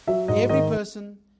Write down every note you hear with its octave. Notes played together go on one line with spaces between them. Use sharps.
F#3 E5
G#2 D#5
D#3 D#5